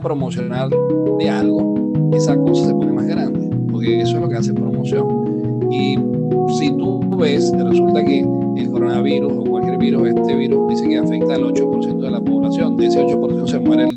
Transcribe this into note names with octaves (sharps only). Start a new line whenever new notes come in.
C#3
F3
G#3
C#3
B4
D#4
G#4
G#3
D#4
G#3
B3
D#3
B4
C#4
F4
G#3
D#4
G#3
B3
F3
B2
A#3
F4
B2
C#3
G#3
B3
C#3
G#4
A#3
D#4
B2
F#4
G#3
B3
D#3
F#4
A#3
C#4
B2
F#3
B3
F4
F#3
F4
G#3
C#4
B2
G#3
B3
F4
G#3
B4
B3
F#4
F3
A#3
F4
A#4
A#3
G#4
A#3
D#4
F3
B4
C#4
G#4
A#3
F3
G#3
C#4
F3
A#3
F4
B4
A#3
F3
B3
D#4